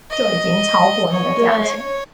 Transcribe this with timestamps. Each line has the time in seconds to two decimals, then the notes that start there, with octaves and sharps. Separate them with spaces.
0.10 D#5
1.12 C#5
1.63 C#5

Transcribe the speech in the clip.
就已经超过那个价钱，